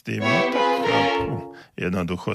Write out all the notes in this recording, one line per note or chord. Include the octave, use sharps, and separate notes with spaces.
B3 E4 G4 C#5
C4 F4 G#4 B4
C#4 F4 A4 A#4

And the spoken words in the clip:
tým, no tak jednoducho